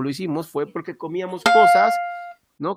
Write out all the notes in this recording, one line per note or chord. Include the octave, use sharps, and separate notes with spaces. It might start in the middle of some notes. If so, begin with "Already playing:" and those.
F5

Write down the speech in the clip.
lo hicimos fue porque comíamos cosas, ¿no?